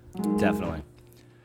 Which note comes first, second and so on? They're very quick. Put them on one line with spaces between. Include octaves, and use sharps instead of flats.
F#3 G#3 D#3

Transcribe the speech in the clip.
Definitely.